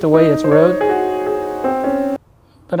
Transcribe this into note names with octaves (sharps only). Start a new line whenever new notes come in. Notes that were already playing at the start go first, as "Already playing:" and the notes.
D#4
C5
C#5
G#4
F#4
G#4
C4
C#4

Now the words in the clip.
the way it's wrote. But